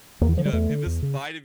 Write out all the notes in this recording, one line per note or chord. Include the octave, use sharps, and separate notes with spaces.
E2 A#3
E3
D3 F3
G3
E2 A3
D3
E2
C#3